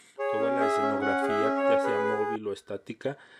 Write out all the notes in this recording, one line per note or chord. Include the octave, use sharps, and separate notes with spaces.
G#4 C#5
C#4
G#4 E5
C#4
C#4 F#5
G#4
E5
C#4
C#5
C#4
G#4 B4
G#4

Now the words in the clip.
toda la escenografía, ya sea móvil o estática.